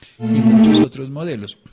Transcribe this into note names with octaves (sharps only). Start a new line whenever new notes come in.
A#2 A3 F4 A4
D#4 G4